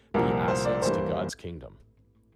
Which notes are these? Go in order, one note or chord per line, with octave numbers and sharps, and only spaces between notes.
C2 A#2 F3 A#4
C5
D5
G2 E3 A#3 C5